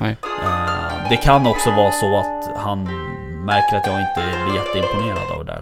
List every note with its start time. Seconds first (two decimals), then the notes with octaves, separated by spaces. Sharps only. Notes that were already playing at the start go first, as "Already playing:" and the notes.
0.23 D4 F4 G#4 D#6
0.46 D#6
0.67 F6
0.89 G5
1.05 G#5
1.11 G5
1.33 G#5
1.44 B5
1.55 D4 G#4 G#5
2.86 C4 G4
3.51 G#5
3.84 G5
4.17 C4 F4 G#4 F5
4.33 C5
4.49 D5
4.66 D5
4.83 C5
4.99 C5
5.16 C5